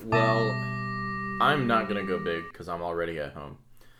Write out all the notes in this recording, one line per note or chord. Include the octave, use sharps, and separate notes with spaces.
B2 G3 E5 A5 D6 D#6 A#6